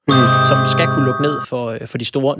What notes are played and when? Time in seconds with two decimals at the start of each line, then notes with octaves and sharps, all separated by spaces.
0.09 G#2 C3 C#6 D#6 G6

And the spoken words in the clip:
Mm. Som skal kunne lukke ned for, øh, for de store.